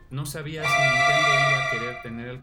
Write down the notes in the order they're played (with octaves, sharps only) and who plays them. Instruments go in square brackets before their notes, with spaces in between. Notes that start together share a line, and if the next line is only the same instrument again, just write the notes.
[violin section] E5 F5 D6 B6